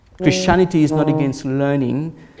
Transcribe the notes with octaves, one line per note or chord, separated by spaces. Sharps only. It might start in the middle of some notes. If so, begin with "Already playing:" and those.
F#3
D#3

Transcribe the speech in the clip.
Christianity is not against learning